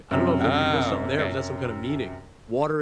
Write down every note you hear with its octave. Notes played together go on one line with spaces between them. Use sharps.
F#2 C3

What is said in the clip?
I don't know if we missed Oh, something there. Was that some kind of meaning? Water